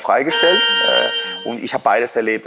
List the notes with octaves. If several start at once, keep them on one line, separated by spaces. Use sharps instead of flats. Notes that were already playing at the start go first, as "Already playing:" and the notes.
A#4 G6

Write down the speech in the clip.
freigestellt. Äh, und ich habe beides erlebt.